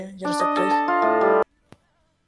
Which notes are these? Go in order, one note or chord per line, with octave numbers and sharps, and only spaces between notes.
D4
D#5
A4
A5
F4
A2
G3